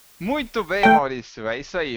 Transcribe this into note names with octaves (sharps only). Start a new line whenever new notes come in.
A3 A4 G5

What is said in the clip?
Muito bem, Maurício, é isso aí.